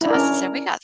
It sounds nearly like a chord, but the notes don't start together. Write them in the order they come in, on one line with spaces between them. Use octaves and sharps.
E4 D4 A#4 C#4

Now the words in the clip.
to us and said we got